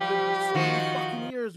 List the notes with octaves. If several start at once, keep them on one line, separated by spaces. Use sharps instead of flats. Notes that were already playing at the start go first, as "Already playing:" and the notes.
Already playing: F3 G3 G4
D#3 F3 F#4